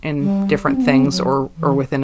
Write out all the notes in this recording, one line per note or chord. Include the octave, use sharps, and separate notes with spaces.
G3
C#4
C4
B3
C4
F3
F#3
E3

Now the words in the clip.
in different things or, or within